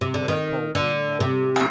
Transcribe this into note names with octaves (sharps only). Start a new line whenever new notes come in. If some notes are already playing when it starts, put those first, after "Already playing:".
C3
D3
D#3
D3
C3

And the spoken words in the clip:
what I'd call win now moves.